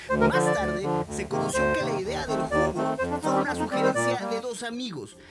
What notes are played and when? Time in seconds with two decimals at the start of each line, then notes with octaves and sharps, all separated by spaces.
0.09 D2 C5
0.21 A#4
0.33 D3 F3 C5
0.46 D5
0.57 D2
0.82 D3 F3
1.06 D2
1.30 C3 D#3 A#3
1.54 D2 C5
1.79 C3 D#3 A#3
2.03 D#2
2.26 D#3 A3 C4
2.51 D#2 D5
2.75 D#3 A3 C4
2.98 F2 C5
3.11 D4
3.23 D#3 G3 C4 D#4
3.36 G4
3.47 F2 D4
3.59 D#4
3.71 D#3 G3 C4 D5
3.84 C5
3.95 A#2 D5
4.19 G3 A#3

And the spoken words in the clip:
Más tarde se conoció que la idea del jugo fue una sugerencia de dos amigos,